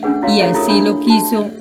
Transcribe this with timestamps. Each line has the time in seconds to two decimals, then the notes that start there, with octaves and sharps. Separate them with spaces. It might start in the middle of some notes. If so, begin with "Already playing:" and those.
0.03 C#4 D4 G#4 B4 F#5
0.22 C#4 E4 F#4 C#5 F5
0.40 E4 G4 A4 C5 C#5 E5
0.54 E4 F4 G#4 A#4 D#6
0.69 D4 B5
1.07 F#4 A5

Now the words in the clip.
y así lo quiso,